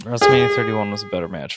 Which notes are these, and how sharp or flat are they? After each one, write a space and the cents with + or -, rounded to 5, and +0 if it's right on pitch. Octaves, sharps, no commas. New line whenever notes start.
G#4 -35